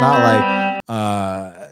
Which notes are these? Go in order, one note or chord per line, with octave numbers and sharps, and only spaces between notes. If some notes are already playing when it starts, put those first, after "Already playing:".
Already playing: B3
C4
G3